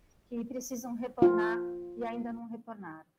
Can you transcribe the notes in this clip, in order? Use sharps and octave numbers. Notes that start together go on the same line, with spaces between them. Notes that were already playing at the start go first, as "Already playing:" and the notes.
F4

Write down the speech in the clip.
que precisam retornar e ainda não retornaram.